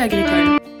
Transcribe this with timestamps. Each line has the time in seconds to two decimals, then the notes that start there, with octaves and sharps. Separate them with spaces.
0.12 E4
0.25 D4